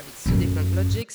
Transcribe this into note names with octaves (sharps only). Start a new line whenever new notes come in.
A1 F#2